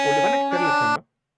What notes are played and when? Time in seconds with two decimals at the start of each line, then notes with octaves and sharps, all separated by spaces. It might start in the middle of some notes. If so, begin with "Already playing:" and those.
Already playing: C#4
0.51 D4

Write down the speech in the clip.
o le van a quitar la chamba,